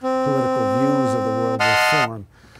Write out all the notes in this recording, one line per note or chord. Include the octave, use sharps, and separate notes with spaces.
C4
D#5 F#5 A5 C6 D#6 F6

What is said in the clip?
political views of the world were formed.